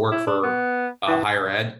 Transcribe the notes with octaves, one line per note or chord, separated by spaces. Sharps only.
E4
D4
B3
E3